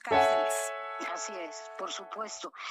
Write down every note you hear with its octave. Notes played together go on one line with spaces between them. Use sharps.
A4 C#5 E5 F#5 G#5